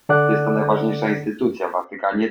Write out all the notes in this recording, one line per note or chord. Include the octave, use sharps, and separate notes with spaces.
D3 A4 D5 F#5 D6 F#6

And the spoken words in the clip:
To jest to najważniejsza instytucja w Watykanie.